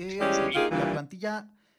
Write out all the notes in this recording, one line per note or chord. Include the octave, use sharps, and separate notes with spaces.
E2 E3 G3 G#3 C#4 G4
A#3 D#4 F4 G4 G#4
G2 A#2 E3